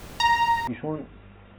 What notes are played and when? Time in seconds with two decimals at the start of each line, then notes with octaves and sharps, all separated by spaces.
0.20 A#5